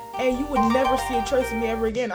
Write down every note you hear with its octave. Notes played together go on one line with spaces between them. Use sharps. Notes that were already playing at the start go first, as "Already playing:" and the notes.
Already playing: F5 A#5
G4
D5
A#4 G5 C6
A#5 D6
D5
G5 C6
G4 F5 A#5
G5
G4
F5
A#4 G5
D5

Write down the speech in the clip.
and you would never see a trace of me ever again.